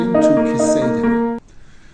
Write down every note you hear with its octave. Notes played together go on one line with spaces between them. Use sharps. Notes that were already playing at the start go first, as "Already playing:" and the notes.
Already playing: A#3
D#4
A#3
D#4
A#3
A#3